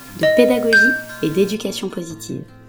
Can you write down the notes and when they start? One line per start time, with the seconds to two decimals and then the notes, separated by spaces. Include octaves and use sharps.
0.23 D#5
0.73 G6